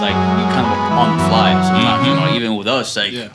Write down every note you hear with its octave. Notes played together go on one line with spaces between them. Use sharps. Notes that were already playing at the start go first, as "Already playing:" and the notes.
Already playing: G#3
F#2
G#3
B3
E3
F#2
F#3
C#4
C#3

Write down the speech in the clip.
like you kind of on the fly sometimes. You know, even with us, like Yeah.